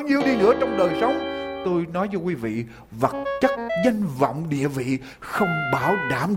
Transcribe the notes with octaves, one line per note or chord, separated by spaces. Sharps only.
D#2 C#4 E4 G4 G5
C#4
C#5
C#5
A#3
E5
F5
B4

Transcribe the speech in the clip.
nhiêu đi nữa trong đời sống. Tôi nói cho quý vị, vật chất, danh vọng, địa vị không bảo đảm